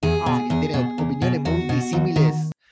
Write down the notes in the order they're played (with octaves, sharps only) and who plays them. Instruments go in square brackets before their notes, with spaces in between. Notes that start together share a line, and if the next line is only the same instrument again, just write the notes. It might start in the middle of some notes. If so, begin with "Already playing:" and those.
[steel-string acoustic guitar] E2 G#4
B2
E2 G#4
B2
E2
B2
E2 F#4
B2
D#2
D#3